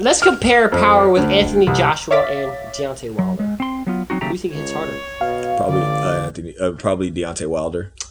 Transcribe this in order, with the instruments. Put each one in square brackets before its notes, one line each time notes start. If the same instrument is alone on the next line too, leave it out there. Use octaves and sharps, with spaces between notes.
[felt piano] F6
F2
D2
C2
[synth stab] C#5 E5 F5 D6 A6 B6
[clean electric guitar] F#3
G#3
C4 C6
F#3 B3 F4
F#3 C4 D#4 F#4
D#2 C#3 F#3 A3 G4 A#5
[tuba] C#2 [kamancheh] C#5
[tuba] B2 [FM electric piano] F5
[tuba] A1 [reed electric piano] D3 [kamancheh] D5